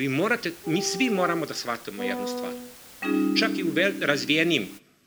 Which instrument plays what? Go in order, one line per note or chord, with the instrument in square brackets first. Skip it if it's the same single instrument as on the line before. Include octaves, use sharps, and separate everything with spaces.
[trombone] G4
B3
[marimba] G3 C#4 D#4 F4 G#4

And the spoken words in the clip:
Vi morate, mi svi moramo da shvatimo jednu stvar. Čak i u razvijenim